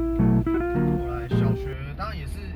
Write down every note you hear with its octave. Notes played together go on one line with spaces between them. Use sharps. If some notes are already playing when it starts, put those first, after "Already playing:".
Already playing: E4
B2 F#3 A3
E4
F#4
F4
D3 F#3 A#3
A#2 F3 G#3 G4